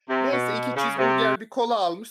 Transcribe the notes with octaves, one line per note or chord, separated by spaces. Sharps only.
C3
B2
C#3
C3